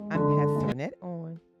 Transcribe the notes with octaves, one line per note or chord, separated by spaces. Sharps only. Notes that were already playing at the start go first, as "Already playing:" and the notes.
Already playing: G#3
D3
G#3